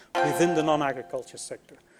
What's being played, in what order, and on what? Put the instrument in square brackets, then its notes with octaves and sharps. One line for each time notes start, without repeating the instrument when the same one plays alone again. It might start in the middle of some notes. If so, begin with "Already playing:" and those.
[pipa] F3 C4 G5